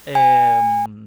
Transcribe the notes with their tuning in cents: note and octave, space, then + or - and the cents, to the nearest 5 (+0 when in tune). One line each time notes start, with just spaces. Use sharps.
G#5 -30